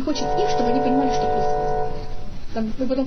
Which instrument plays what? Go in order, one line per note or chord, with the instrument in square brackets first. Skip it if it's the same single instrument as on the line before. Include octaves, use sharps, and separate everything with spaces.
[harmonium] D3 G3 B4 A#5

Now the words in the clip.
хочет их, чтобы они понимали, что происходит. Там, мы потом